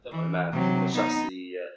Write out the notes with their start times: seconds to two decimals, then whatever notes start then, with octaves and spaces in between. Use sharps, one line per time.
0.11 E3
0.51 C3 F#3
0.94 B3 D#4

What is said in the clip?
تمام. تمام. كيف إن الشخص